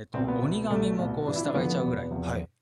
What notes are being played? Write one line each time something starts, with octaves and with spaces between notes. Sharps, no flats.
C2 B2 C4
B3
C2 B2
C2 B2 A3
C2 B2
G2 E3 D4
E4
D4
G2 D3 F3 B3
E2 B2
E2 C3 F3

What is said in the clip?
えっと、鬼神もこう従えちゃうぐらい、はい。